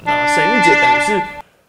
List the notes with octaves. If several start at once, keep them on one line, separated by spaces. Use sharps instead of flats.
D4